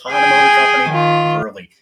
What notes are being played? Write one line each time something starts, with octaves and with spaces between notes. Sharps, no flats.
G#4 G5 G#5
D#3 F4